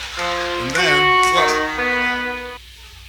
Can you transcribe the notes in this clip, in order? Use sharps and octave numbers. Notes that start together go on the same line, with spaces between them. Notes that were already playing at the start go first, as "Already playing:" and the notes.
F3
F#4
D#3
B3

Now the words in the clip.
And then what?